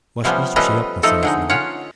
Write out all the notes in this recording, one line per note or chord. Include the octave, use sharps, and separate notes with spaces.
C3 F3 G3 B3 C#4
F3 G3 A3 C#4 B4 D#5
F3 A3 D#4 A4
D3 G#3 D#4
C#4 F4 C#5 F#5